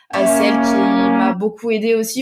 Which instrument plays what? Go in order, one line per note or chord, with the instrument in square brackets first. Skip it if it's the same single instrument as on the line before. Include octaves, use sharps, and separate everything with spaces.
[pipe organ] A#3 C#4 [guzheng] G4 C#5 E5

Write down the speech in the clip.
c'est elle qui m'a beaucoup aidé aussi.